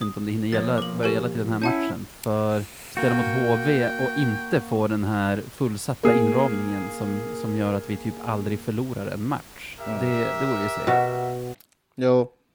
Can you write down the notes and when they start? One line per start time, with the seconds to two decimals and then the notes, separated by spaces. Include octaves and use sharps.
0.02 D#6
0.52 B1 F3 A#3 C#5 A6
0.78 D6 F#7
1.03 G4 A#4 G#5
1.62 C#4 E4 F#5 A5 G6
2.97 A#3 F#4 G5
6.03 A#3 G#4
9.79 G4 A#4 E5
10.87 B2 F#4